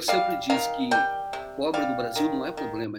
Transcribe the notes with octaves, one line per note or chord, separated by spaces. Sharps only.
G3 F5
D#3 F5
G3 G5
C3
G3 F5
D#3
D#3